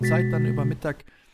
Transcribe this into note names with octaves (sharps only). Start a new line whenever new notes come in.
B2 G#3 F#4 A6 B6